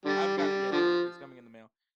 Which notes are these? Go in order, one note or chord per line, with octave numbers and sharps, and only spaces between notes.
D3 G3
D3 G3
D3 F3